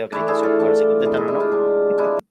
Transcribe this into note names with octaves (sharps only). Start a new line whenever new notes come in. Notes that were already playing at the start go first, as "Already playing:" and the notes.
E3 A3 D4 E4
E4 G#4
F4 A4
E3 A3 D4
C3 G#3 D4 E4 G#4
E4 G#4
E4
D4 F4
C3 G#3 D4
C3 G#3 D4 E4